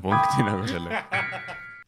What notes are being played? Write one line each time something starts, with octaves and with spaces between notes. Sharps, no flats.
G5 B5 D6 D#6 G#6
F6 G#6 A#6 B6 C#7 D7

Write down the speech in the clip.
punkti nagu selle.